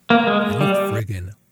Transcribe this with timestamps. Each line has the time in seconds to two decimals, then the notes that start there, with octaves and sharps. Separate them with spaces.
0.10 A#3
0.27 G#3
0.61 G3